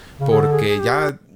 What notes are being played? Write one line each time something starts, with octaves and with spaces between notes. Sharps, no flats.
C#3
D3 G#4
A4
G#4
G#4
G4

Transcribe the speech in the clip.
Porque ya